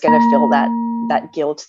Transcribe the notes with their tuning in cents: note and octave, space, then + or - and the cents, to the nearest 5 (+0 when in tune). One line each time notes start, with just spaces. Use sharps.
A#3 -15 A#5 +30